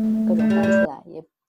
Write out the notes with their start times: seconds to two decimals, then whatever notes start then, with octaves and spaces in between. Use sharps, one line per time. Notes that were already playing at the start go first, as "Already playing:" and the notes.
Already playing: A3
0.39 A3
0.50 G3
0.63 G3